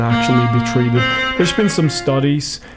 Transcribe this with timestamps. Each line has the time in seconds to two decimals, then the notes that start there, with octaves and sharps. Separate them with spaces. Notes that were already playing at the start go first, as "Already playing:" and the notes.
0.09 A#3
0.53 A#3
0.95 C4
1.38 C#4
1.81 F4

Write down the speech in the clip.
actually be treated. There's been some studies